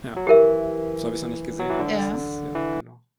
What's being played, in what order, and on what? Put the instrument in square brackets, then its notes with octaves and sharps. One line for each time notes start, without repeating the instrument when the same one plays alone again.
[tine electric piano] F#3
[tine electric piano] E3 [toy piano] G4 A#4 E5
[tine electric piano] F#3
E3
D3
E3